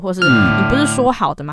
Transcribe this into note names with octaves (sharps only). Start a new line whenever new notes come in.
A2 D3 F6